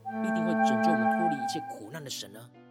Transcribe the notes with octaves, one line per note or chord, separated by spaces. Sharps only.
A3 G5